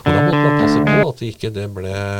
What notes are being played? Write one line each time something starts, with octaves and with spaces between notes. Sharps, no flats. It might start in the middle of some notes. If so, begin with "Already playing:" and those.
D3
D3
D2
G#3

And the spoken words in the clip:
Og da måtte man passe på at det ikke det ble,